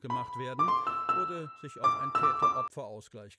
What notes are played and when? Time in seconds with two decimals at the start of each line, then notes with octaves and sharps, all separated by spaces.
0.10 B5
0.59 D6
0.68 C6
0.87 E6
1.09 E6
1.84 D6
2.15 E6
2.23 D6
2.42 D6